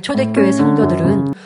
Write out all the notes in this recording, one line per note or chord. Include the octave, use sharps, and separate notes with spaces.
A2
C#4
D3
F#2
C#3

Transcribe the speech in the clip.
초대교회 성도들은